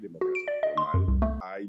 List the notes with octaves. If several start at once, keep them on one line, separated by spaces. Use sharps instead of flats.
F#4
D7
D5
D#5
C6
F#2
C2
A3